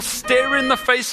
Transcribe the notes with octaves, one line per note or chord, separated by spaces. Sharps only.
D#5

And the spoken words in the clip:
stare in the face